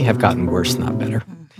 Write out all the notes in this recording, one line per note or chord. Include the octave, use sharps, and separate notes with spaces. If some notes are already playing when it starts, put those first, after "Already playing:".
C3
B2
B2
C3
B2
A2
C3